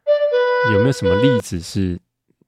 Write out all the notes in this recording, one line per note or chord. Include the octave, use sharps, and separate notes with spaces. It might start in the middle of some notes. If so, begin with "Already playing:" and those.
D5
B4
B4